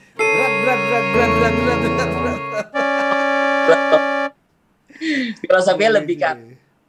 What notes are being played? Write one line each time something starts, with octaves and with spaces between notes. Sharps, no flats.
C#3 A4 A#4 C#5 C7 D#7
E2 A3 C#6
C#4 D5